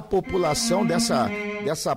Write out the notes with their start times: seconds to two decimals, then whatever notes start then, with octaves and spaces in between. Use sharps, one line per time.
0.25 C4
0.59 A#3
1.23 G#3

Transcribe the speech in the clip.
população, dessa, dessa